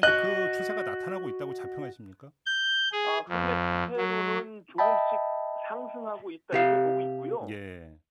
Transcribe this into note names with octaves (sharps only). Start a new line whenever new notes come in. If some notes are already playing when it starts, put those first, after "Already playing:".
F#4 D#5 F#6
G6
G#4
F2
F#3
D#5 E5 G5 A5 B5
C3 G4 F5